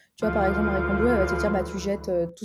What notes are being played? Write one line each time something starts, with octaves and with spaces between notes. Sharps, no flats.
D2 E3 F3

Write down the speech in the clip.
Tu vois, par exemple, Marie Kondo, elle va te dire, bah, tu jettes euh, tout